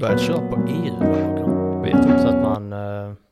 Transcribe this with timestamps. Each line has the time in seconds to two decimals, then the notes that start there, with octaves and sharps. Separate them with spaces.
0.08 A#2 F#3 B3 B4
0.55 A#2 F#3
1.01 F#2 D#3 F#3 D#4
1.47 F#2 D#3 F#3
1.93 E2 B2 F#3 C#4
2.09 C#4